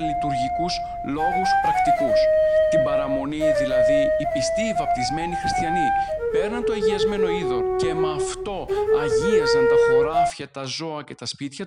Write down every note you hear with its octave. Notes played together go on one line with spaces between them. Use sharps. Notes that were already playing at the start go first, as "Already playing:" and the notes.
Already playing: F5
G5
F#5
G5
G#5
F#5
F5
E5
D#5
D#5
D5
D#5
F5
E5
F5
F#5
F5
F#5
G5
G#5
G5
G5
F#5
G5
D#5
A#4
A4
G#4
G#4
A4
G#4
A4
G#4
A4
G#4
A4
G#4
F#4
G4
G#4
A4
A#4
A4
A#4
A4
A#4
F5